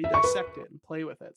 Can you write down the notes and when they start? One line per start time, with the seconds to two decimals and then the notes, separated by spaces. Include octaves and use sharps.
0.04 E5
0.14 C#6
0.24 B4